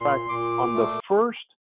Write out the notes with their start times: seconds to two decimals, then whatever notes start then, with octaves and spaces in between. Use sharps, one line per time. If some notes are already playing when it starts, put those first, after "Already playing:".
Already playing: A#2 C6
0.29 A#2 D6
0.75 A3